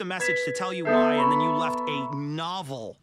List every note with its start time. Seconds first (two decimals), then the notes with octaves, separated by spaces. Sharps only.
0.20 B4 G#6 B6 E7
0.85 B3 A4 E5 D#6 G6 C7
1.17 A#5 B5 C#6